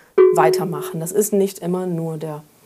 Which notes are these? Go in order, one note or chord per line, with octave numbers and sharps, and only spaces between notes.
F#4 G#4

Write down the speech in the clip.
weitermachen. Das ist nicht immer nur der,